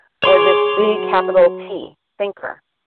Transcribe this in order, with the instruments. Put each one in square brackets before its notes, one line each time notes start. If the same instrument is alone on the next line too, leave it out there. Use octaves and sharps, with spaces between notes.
[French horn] G#4 [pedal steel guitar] C#5 C6 D6
[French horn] F#3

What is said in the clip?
or this big capital T thinker